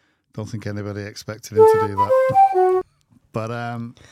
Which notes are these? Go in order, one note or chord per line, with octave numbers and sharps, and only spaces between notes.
A4
B5
C5
G5
F#4